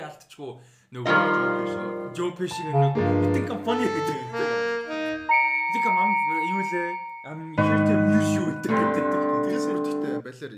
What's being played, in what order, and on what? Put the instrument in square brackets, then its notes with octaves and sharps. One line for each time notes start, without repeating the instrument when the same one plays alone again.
[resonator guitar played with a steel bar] D#3 F3 G3 F4 D#5
[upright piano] A5
[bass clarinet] C#3
[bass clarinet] G2 [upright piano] F3 G#3 A#3
[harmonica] A4
A#3
D#4
[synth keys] A#5 C#7 D7
[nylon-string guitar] G#2 D#3 [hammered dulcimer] B4 C#6
[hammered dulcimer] G2 D3 C4 [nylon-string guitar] A3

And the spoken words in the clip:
яалтчгүй нөгөө Joe Pesci. Joe Pesci нэг I'm funny гэдэг. тэр амар тийм. Think I'm юу лээ? I'm here to amuse you гэдэг гэдэг. Тэр бүр тэгтээ балиар